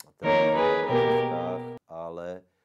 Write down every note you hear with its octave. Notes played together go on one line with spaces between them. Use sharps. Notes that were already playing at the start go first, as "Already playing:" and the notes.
D#3 A#3 A#4 C#5
G#4 B4
B2 A#3 G4 A#4